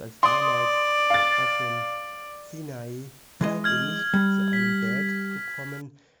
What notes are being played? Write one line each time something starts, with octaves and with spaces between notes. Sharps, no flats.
D5 C6 D#6
F5 A6
E3 G#3 D#5
F6 G#6 F#7
G3
B6